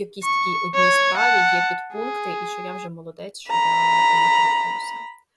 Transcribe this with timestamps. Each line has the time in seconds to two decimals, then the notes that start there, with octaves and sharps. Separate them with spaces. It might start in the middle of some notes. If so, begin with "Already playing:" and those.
0.24 C#6
0.75 C#5 G#6
1.18 F#5 A5
1.94 G#4
3.50 A#5 B5